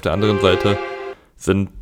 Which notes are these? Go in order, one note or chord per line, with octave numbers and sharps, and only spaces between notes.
F4 G4 G#4 C5 F5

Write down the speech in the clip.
der anderen Seite sind